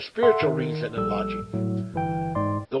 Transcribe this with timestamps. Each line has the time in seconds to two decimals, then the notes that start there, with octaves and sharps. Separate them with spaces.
0.23 A4 E5 F#5 C6
0.42 D#3
0.97 A#1 G3 A4 E6
1.53 A2 F#3
1.94 G1 E3 G5
2.35 G#2 D5 C6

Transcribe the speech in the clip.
spiritual reason and logic. The